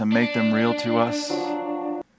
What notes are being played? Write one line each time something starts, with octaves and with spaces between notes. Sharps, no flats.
D4
F3 F#3 F#4